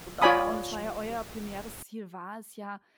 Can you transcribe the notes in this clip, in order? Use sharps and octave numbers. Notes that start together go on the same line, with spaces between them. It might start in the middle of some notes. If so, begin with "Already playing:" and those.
F4 C#5 D5 G#5 B5 D#6